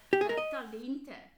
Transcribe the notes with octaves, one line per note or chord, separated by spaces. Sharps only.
G4
G#4
A#4
D#5